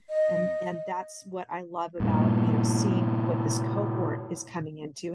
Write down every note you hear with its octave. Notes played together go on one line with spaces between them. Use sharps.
D#5
G2 A#2